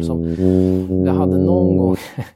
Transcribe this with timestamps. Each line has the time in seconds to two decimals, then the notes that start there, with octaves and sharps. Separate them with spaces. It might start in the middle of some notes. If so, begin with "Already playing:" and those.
Already playing: E2
0.38 F#2
0.89 F#2